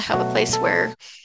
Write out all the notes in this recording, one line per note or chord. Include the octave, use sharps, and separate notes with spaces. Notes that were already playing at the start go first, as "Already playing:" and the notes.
B2 F#3 A3 F#4
A4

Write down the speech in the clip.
have a place where